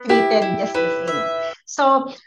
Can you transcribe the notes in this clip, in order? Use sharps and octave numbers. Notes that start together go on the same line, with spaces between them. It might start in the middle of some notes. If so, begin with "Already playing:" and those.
Already playing: B3
E4 G4
E4
E4 B4
E5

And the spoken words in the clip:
treated just the same. So,